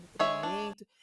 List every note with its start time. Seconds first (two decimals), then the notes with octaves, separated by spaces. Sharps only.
0.19 G#3 C#5 E5
0.43 D4